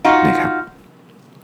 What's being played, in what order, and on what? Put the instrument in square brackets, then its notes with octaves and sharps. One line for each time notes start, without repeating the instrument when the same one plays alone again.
[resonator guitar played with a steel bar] D#4 F4 F#4